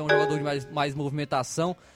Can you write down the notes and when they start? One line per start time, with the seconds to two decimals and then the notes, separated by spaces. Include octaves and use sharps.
0.09 F#4 G#4 D5 G#5